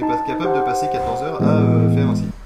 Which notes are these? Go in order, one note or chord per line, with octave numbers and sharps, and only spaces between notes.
D#4 A5
G4 C5 F#5
A2 E3 G#3 B3